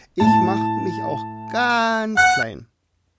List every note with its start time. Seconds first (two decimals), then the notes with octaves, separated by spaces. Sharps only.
0.20 A2 A5
2.17 F#5 F#6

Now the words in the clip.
Ich mach mich auch ganz klein.